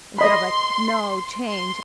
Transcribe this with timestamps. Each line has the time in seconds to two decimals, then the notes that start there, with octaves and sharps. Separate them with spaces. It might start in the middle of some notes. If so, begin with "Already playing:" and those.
0.19 D#5 B5 C6
1.47 C6